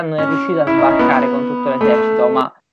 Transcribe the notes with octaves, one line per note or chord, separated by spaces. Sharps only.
C#4
E4
D#4
C#4
B3
A3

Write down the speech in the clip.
non è riuscito a sbarcare con tutto l'esercito, ma